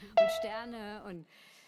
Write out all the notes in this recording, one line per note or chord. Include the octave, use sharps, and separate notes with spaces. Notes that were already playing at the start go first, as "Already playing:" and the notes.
E5